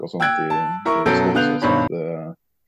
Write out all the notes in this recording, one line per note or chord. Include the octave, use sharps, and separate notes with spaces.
G5 E6 F#6 G#6 D7
A5
E4 A#4 C#6
F#2 B2 F#3 A4 G6 D7
D3 B3 F5 F#6 G6 F7
G#1 G2 B2 C#5 B5